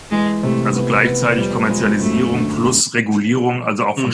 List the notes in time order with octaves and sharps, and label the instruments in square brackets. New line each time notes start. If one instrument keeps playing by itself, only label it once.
[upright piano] E3 [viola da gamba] G#3
[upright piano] C3 [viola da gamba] A3
[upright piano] B3
B3
[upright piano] F2 [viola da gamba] G3
[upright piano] F2 [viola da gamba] G#3
[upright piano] F#2 [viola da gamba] A3
[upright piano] D3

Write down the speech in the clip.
Also gleichzeitig Kommerzialisierung plus Regulierung, also auch von mhm.